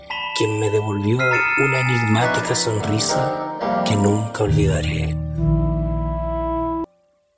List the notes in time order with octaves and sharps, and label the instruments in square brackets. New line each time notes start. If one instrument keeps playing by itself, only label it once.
[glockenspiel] A5 B5 B6 E7 G7
E6 F6 B6 C7 D#7
A#5 D#6 A6 C#7 D#7 E7
G#5 A6 B6
[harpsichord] B3 D4 D#4 B4 C#5 E5
A#4
D3 A3
C4 D4 D#4 A4 A#4
F2 C3 G3 A#3 F4
[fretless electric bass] D#2 A#2 D#3
[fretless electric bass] A#1 D#3 [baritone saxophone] E4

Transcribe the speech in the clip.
quien me devolvió una enigmática sonrisa que nunca olvidaré.